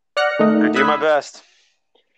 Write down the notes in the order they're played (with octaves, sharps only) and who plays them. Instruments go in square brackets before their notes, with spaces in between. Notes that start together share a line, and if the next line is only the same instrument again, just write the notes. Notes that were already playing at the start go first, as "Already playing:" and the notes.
[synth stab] D5 F#5 F6 F#6 A#6 C#7
D#3 A3 D#4
B5 D#6 E6 F#6 G#6 B6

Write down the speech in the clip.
I do my best.